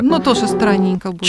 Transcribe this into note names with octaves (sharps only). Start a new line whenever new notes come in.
F#3 F#4
B3
G4
F#3 G4
G#4
F#3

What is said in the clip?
Ну, тоже странненько будет.